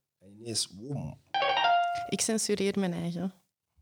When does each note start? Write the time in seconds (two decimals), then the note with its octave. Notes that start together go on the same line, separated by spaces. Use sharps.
1.34 G5
1.42 C#5
1.49 G5
1.57 A#5
1.64 F5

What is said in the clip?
En ineens, woem. ik censureer mijn eigen.